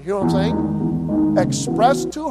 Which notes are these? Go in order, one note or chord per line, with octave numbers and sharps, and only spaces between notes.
E2
D#3 G#3 D#4
E2
D#3 G#3 D#4
C#3
E3 B3 F#4